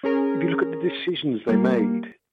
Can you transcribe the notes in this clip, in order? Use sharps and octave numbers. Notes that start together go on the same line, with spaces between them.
C#4 G#4 A#4
G3 A#3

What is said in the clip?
If you look at the decisions they made